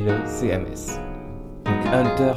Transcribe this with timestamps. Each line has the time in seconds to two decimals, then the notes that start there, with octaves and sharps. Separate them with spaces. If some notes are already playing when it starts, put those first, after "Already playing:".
Already playing: G#4
0.09 G#2 F3 A#3 D#4 F#4
0.88 C#3 F#3 B3
1.66 G#2 F#3 B3 D#4
1.85 C#4 F4
2.04 F4 G#4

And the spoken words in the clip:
le CMS. Donc Hunter